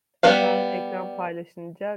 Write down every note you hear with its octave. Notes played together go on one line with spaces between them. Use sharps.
G3 B3 B4 F5